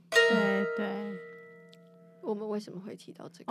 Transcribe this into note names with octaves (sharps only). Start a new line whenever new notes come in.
A#4 D#5 E5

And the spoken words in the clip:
对对，对我们为什么会提到这个？